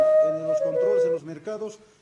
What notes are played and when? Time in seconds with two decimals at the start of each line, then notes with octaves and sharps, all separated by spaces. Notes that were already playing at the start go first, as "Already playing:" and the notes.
Already playing: D#5
0.47 D#5
0.60 C#5
0.74 B4